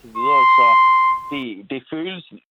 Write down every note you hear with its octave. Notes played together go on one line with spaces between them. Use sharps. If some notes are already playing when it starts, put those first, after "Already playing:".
C6